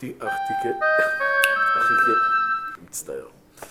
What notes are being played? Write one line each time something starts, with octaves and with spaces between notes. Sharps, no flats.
G5
D#5 G6
C#5
E6